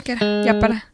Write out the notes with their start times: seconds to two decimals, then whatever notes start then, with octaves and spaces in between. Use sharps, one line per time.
0.21 G#3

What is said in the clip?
¿Qué era? Ya para.